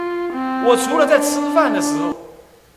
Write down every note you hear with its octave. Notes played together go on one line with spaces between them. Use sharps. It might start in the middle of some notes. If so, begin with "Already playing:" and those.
Already playing: F4
C4
D4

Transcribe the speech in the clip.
我除了在吃饭的时候，